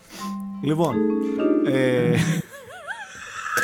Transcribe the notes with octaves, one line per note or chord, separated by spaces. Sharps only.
G3 C6
A3 D#4 G#4 A4
C#4
D4 D#4 F4 G4 C#5 D#5
D#3 E3 F#3 G3